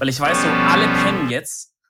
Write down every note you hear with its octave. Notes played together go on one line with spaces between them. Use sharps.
B2 F3 G3 C#4 A4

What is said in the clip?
Weil ich weiß so, alle pennen jetzt,